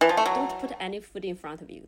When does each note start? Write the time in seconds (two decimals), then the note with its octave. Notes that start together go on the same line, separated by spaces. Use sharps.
0.01 E3
0.09 F3
0.17 A3
0.26 F#3